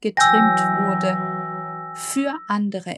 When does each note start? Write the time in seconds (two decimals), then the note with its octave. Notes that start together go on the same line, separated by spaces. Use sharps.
0.17 E3 F#3 G5 G#5 E6 G6 A#6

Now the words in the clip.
getrimmt wurde, für andere